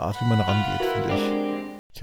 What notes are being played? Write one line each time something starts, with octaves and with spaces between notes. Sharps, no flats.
F#5 B5
F4
E4 F#4 A#4 B4
G#3 C4 D4 G4 A#4 D5